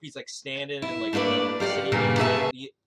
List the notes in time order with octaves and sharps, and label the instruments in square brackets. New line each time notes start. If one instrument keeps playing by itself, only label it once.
[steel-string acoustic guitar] E4
A3 A#3 D4 B4 D5
F4 G4 D5 F#5
G2 A#2 C#3 G3 A#3 B3
C#4 G#4 B4 E5 A5